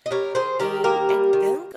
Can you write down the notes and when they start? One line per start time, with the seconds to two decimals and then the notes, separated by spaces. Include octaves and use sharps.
0.06 D#5
0.11 G3 A#4 C#5
0.35 D#3 G#4 C5
0.60 D#3 G4 A#4
0.84 A#3 G4 A#4
1.09 G3
1.33 D#3